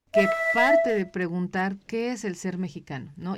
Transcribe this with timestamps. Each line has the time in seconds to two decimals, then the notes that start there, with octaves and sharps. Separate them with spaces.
0.15 E5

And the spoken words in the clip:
Que parte de preguntar qué es el ser mexicano, ¿no?